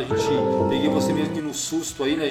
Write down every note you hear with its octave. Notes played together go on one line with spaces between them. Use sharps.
A2 A4
A#4
A4
G3 C4
A2 A#4
G3 C4
E3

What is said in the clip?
A gente peguei você mesmo aqui no susto aí, né?